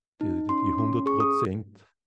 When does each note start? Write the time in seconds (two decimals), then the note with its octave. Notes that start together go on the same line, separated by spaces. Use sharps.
0.21 D#4
0.49 C#4 C6
0.78 C#4
1.06 G#4 C#6
1.20 D#6